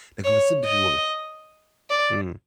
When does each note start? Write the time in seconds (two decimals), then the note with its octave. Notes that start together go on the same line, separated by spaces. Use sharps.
0.24 C#5
0.65 D#5
1.90 D5